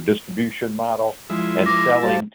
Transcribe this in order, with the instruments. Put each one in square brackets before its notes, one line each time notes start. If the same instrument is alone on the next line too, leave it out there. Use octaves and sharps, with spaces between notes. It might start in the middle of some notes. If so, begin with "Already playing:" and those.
[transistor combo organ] F3 G#3 E4
[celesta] D6 A#6
[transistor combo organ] E4
[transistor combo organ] G3 A5 [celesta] F#4 C5 F5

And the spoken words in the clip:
distribution model and selling